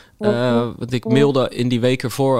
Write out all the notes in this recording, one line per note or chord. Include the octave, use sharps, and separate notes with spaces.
G#3
A#3
A3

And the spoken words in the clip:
eh want ik mailde in die week ervoor.